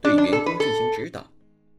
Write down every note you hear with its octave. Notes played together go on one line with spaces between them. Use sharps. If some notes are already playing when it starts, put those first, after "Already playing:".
D4
D4
A4
B4
A4